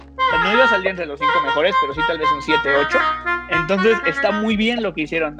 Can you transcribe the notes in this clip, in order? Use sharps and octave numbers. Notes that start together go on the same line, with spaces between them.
C5
A#4
G#4
A#4
C5
A#4
C5
A#4
C5
A#4
C5
A#4
C#4
D#4
F4
D#4
F4
F4
F#4
F4
C#4
C#4
D#4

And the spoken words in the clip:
O sea, no iba a salir entre los cinco mejores, pero sí tal vez un 7-8. Entonces está muy bien lo que hicieron.